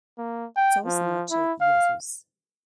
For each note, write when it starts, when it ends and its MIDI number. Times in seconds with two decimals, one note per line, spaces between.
0.18 0.46 58
0.56 0.78 79
0.86 1.25 53
1.31 1.53 64
1.61 1.95 77